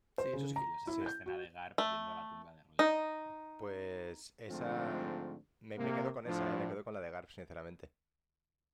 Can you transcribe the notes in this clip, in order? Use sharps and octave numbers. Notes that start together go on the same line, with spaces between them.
C5
C#3
A#5
E4
G6
F#4
A3
D#4
G#2 D3 F3 A3 C4 F4
C3 A#3
A2 F3 D4